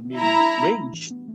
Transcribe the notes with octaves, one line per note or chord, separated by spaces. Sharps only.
E4 A#5